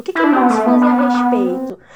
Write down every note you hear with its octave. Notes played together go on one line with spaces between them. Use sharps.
E4
D4
C4
B3
A3
B3
B3
B3
B3
C4